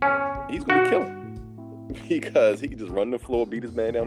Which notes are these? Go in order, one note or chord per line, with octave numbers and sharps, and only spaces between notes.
C#4
F#4